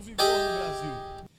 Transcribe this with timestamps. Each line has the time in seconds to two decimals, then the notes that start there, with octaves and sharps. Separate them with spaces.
0.19 G4 G#4 D#5 E5 G5